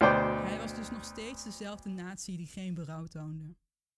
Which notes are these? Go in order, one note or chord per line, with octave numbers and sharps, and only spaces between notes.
D2 B2 C5 D5 G5 D6